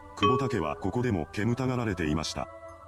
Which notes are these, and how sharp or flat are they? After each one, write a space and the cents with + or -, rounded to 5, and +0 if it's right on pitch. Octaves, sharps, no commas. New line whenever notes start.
G#4 -10 C#6 +25